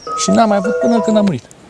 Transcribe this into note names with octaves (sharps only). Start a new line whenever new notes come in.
A#4
E5
C#6
B4
E5
B5
F4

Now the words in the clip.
și n-a mai avut până când a murit.